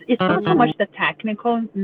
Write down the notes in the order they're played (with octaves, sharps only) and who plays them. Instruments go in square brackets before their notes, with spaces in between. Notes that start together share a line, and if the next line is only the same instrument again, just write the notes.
[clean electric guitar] F#3
[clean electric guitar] F3 [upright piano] G#3
[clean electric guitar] E3
[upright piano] D#3